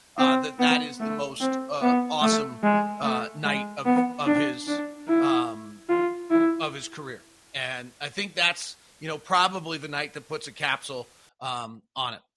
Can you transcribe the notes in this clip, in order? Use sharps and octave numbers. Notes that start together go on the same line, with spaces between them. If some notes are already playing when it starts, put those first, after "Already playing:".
C4
B3
A3
C4
B3
A3
G#3
A3
G#3
B3
D4
D4
E4
F4
E4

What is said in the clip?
uh, that that is the most uh, awesome uh, night of of his um, of his career, and I think that's you know probably the night that puts a capsule um, on it.